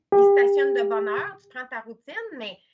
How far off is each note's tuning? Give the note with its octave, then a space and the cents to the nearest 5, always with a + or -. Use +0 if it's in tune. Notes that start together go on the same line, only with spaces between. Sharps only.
G4 +35